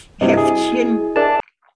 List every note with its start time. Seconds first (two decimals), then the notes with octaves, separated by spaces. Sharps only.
0.21 G2 C3 E4 F#4 D#5
0.37 G#4
1.16 D4 G#4 A#4 E5 A5